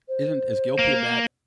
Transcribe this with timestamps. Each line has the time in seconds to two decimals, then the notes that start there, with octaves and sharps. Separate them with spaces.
0.09 C5
0.79 A#3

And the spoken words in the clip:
isn't as guilty of that